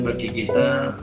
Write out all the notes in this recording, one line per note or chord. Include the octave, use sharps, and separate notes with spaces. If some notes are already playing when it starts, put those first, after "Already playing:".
Already playing: B2 F#3 B3
B4
C#3 B3 C#5